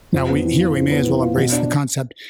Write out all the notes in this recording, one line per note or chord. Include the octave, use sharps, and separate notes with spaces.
F2
B3
E3
F4
F2
B3
E3
F4
B2
D4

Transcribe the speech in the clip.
Now, we, here we may as well embrace the concept